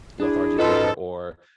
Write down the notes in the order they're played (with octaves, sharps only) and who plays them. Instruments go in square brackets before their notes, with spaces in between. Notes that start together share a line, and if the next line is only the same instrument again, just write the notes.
[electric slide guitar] D4 [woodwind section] E4 G#4
[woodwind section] G#2 C#4 F4 [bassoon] D#4 [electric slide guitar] F#4 B4 [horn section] A4